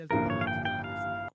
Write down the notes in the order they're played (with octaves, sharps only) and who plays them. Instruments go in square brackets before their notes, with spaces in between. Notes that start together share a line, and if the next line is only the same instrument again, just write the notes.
[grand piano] A1 G2 D3 F3 A#3 [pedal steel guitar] A#4
[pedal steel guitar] C#5
F5
G5
G5
F5